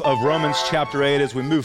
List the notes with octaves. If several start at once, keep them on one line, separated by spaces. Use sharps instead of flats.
A5
F#4 C5 E5
A2 C#6
G5
G#4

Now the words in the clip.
of Romans chapter 8. As we move